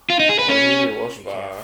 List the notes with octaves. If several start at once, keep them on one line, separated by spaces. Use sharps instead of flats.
F4
D#4
G#4
B4
C#4